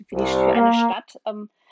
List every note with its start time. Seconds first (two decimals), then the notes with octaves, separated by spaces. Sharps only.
0.13 C2
0.53 A#3